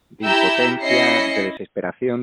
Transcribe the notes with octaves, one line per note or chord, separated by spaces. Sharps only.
E4 G4 E5 A#5 E6 G6
C#4 E4 D#5 A#6 C7 C#7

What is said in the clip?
de impotencia, de desesperación,